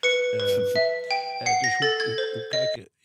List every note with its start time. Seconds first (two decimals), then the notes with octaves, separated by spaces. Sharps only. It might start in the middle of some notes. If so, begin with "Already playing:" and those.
0.03 B4 C#7
0.40 B4
0.76 E5
1.11 G5
1.46 F#5 C7
1.64 A#6
1.82 A4 A6
2.00 G#6
2.18 C5
2.53 D#5